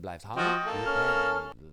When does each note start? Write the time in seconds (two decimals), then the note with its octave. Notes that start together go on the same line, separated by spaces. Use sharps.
0.36 F3 F4 F#4 D#5 G5
0.66 A#3 A4
0.86 C#4 F6